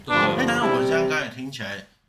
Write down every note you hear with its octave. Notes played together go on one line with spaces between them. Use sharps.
G2 D3 F3 D4
C3 G3 E4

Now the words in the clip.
对，哎、啊，但是我这样刚才听起来。